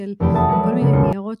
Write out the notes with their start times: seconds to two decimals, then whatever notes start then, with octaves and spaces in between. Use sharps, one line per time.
0.20 F1 E2 A3 G4 G5 B5
0.34 E5 F#5 G#5 A5 B5 D#6
0.48 F#3 G#3 G#4 A4 B4
0.63 D5
0.81 C#3 A#3 B3 D4 B4
0.93 D#1 A1 D2 F4 C#7